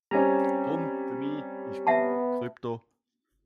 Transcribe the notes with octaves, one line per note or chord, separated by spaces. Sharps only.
G3 C4 C#4 G#5 A#5
B3 E5 F#5 A5